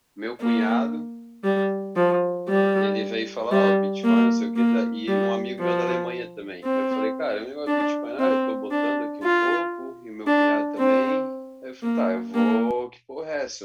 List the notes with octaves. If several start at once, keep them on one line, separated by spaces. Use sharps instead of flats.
A#3
G3
F3
G3
G3
A#3
A#3
G3
F3
C4
D4
C4
D4
F4
D4
C4
A#3
A#3